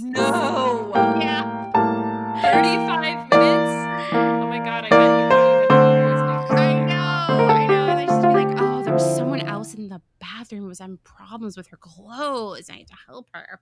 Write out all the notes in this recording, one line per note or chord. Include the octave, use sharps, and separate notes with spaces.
A2 G3 A#3
A2 G3 A#3 G5
A2 G3 A#3 A5
F5
E3 A#3 G5
E3 A#3 D5
E3 A#3
E3 A#3 D5
C5
D3 A3 C4 C5
D3 A3 C4
D3 A3 C4 C5
A#4
A4
G4
F4
D3 A3 C4 F4
F4
G4
G4
D3 F3 C4 E4